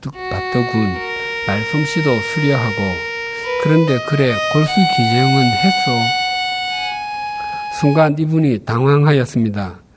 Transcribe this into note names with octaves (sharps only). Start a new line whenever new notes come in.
F#4
A#4
B4
D#5
D#5
F#5
G#5